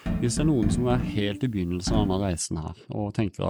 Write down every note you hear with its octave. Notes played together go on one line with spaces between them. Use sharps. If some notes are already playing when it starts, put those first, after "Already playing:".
A3
D4
A3
B3
B3
D4
D4
B3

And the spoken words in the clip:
Hvis det er noen som er helt i begynnelsen av denne reisen her, og tenker